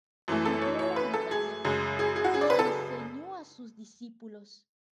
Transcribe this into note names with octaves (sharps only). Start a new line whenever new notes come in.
F#2 E3 A3
A4
C#5
C#5
B4
A4
G#4
F#2 C#3 G#3
G#4
G#4
F#4
G#4
D5
B4
A4